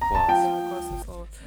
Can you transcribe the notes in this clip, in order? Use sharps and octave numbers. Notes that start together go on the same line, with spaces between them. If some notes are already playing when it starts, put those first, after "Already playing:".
A#5
A5
F3 G5